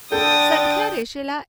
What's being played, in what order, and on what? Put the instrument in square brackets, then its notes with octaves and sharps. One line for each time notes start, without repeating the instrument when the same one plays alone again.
[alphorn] D3 [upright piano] A4 [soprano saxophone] G5 [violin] D#6 A6